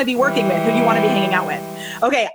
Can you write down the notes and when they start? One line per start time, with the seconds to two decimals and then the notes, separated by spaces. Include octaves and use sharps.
0.19 E3 G3 G#3